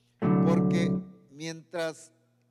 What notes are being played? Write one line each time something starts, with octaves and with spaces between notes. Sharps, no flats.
C2 F2 D3 F#3 A3